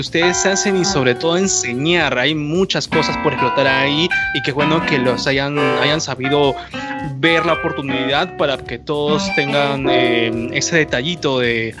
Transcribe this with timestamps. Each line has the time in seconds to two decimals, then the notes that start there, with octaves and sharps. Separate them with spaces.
0.22 F#4 F5 G5 B5
2.93 A#3 C4 D4 E4 G4
3.37 A2 F#4 B4 F5
4.11 G5
4.60 C#3 F#3 D4 E4 D#5 F#5
4.81 C#3 E3 F3 G#3 B3
5.55 D3 D#3 B3 G4 A4 D5
6.24 F4
6.74 C4 C#4
7.24 G#4
7.47 G4 C5 D6
7.89 C#4 E4 B4 D#5 E5
8.16 F#4
9.08 G3
9.28 G5
9.48 A3
9.84 E4 F#4 C5 D#5 F5